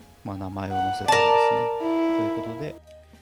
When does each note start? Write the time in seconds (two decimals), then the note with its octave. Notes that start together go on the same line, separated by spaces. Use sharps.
0.72 F#5
1.08 A#4 D5 A5
1.82 E4